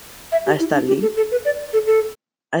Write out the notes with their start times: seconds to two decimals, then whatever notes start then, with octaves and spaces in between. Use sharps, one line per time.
0.32 E5
0.46 G4
0.60 E4
0.74 D4
0.88 G4
1.02 A4
1.17 A4
1.31 B4
1.45 D5
1.73 A4
1.87 A4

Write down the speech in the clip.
a Stan Lee, a